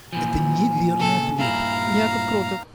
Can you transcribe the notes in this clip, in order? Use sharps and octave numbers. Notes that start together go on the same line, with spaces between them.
A#2 E3 F3 G#5
A#2 C#3 A4
G2 A#2 E4 F5 A#5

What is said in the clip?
это неверный ответ– Яков Кротов,